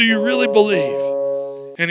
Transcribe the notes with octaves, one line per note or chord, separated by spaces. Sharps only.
C#3
C#3
C#3